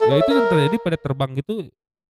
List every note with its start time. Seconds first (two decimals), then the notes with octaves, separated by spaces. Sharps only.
0.01 A4
0.11 C#5
0.20 E5
0.30 A#4